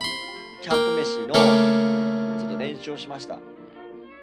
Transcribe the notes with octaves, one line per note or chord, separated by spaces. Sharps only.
B5 C6
A#3 G5
C#3 A3 A#3 A4 C#5 D6